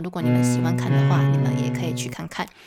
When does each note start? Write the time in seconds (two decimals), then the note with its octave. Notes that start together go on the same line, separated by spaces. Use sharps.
0.21 B2
0.88 C#3
1.36 B2